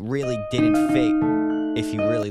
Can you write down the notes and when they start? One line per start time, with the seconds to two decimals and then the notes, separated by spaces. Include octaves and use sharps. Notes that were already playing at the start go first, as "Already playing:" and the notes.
0.23 D#5
0.58 D#4
0.74 F5
0.89 D#4
1.21 A3
1.50 F#6
1.98 D#5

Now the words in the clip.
really didn't fit if you really